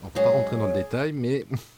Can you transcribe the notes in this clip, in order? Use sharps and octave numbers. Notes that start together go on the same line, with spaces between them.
G#2 F#3 C#4 G#4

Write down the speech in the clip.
On va pas rentrer dans le détail, mais